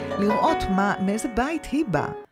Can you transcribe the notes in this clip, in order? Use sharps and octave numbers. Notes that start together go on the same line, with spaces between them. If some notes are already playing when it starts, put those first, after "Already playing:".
Already playing: F#2 D3 G#3 B3
D5
B4
F#4
G#4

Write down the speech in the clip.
לראות מה, מאיזה בית היא באה,